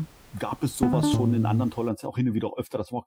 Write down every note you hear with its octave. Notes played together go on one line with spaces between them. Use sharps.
B3
D#3
D4
A2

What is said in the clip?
gab es sowas schon in anderen Toylands auch hin und wieder öfter, dass man auch